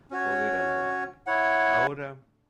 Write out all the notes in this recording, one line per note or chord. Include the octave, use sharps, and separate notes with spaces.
C#4 F#4 C#5
E4 C#5 F#5